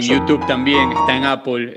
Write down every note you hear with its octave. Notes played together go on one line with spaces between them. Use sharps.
F2 D#3
G#5 B5
F2 D#3 A#5 C#6
A#5 C#6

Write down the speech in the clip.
YouTube también, está en Apple.